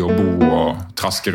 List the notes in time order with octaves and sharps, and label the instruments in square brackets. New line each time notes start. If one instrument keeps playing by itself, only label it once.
[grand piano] A3
B3